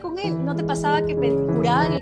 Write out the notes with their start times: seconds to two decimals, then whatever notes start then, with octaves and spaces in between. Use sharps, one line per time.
0.24 E3
0.55 G#3
0.85 G#3
1.17 C#3
1.48 E3
1.80 E3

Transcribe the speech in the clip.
con él. ¿No te pasaba que juraban